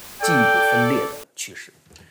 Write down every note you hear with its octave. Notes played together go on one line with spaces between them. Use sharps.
A4 D5 G5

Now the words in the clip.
进一步分裂的趋势。